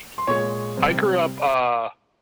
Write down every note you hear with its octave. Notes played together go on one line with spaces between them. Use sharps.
C6
A#2 G#3 C#5 C#6
C3 G3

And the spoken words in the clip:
I grew up uh,